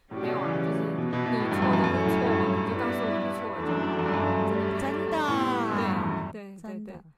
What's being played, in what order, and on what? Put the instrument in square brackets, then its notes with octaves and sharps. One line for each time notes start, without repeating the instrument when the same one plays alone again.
[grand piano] A2 [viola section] F#3 C#4 G4 D5
[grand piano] B2
C#3
E3
E3
[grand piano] B2 [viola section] E3 B3 E4 B4
[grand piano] B2
B2
A2
G2
F#2
F#2
[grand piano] F#2 [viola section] F#3 C#4 E4 A4 C#5
[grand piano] A2
G2
[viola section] G3 B3 E4 B4 D5
[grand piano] E2 [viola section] A3 D4 F#4 A4 D5
[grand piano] F#2
E2
F#2
G2
F#2
G2
[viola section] A3 C#4 G4 D5
[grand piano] A2 [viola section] G3 B3 E4
[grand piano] G2
E2
F#2